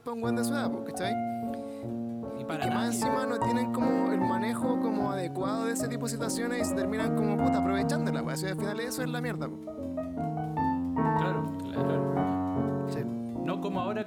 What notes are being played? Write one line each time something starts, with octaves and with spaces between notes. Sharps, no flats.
A#2
A3 C#4
F#5
A#2 F5
A3 C#4
A#2
A3 C#4
A#2 F#5
A3 C#4 A5
A#2 A#5
F#3 C4 D#4
A#2 A5
F#3 C4 D#4
C#3 F#5
F#3 C4 D#4
C#3 D#5
F#3 C4 D#4 C#5
F2 D#5
C#5
D#5
D#3 A#3 D#4
F2 F5
D#3 A#3 D#4
D#3
A3 D#4
D#3
A3 D#4
D#5
F2 C#5
D#5
D#3 A3 F5
F#5
F2 A5
D#3 A3 A#5
A5
A#5
F#2
C#3 F#3 A3
F#2 F#5
C#3 F#3 A3
A#2
F3 C4 D#4
A#2 F#5